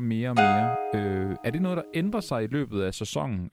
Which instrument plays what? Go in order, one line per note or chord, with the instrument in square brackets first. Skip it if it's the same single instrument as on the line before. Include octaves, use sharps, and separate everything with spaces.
[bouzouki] D#4 G#4 F5 F#5